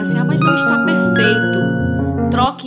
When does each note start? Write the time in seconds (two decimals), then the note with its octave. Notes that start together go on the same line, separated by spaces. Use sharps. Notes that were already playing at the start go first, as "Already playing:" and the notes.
Already playing: F#3 C#4 F#6
0.10 D#3
0.29 C3
0.42 D#6
0.47 C#4 F6
0.66 A#3
0.85 F#3
1.05 A#2
1.16 G#6
1.24 A#3 F#6
1.43 F3
1.61 C#3
1.80 F2
1.98 C#3
2.18 A#3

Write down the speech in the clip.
assim, ah, mas não está perfeito, troque